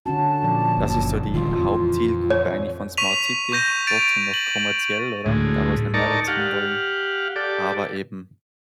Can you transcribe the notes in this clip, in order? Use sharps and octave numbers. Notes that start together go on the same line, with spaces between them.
D3 C#4 F#4 A5
A#2 F3 D5
F#1
D#1 D#3 G#3 F4
F2 E3
C#5
C#6 B6 D#7 F7
C#6 G6 A#6 D#7
A6 D7 F7
F#7
D2 A2 G#3
D#4 A4 A#4 D5 A5 C#6
G4 F5 F#5
G4 A4 D5